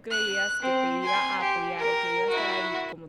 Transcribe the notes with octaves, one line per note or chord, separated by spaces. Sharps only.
F#6
C4
G#5 C6
G4
A#4
E4 F#4